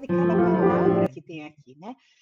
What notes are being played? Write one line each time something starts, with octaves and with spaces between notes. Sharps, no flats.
F3
A3
G4
F3 F4 A4
F3
D4 G4
F3
A2 D4 G4